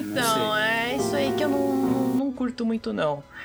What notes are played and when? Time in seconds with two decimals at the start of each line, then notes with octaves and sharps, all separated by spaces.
0.14 C3 E3 G#3
0.90 G#4
0.98 A2 F3 A#3 F4 G4
1.27 F#4
1.54 F#4
1.83 B2 G3 A#3 F#4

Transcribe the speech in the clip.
Não Então, sei. é isso aí que eu não, não, não curto muito, não.